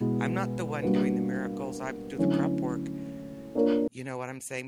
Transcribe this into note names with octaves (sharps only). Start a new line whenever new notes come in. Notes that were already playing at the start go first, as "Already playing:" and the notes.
Already playing: B2 G#3 B3 E4
G3 A#3 D4 F#4 B4
D3 F#3 A3 C#4 E4
A#3 D4 F4 A#4 C#5